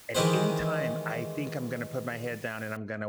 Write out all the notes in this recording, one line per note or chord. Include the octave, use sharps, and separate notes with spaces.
D#3 E3 G#3 G4 B4 C5